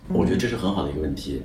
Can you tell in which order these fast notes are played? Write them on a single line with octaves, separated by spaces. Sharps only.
F#3 A#2 F#2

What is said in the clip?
我觉得这是很好的一个问题。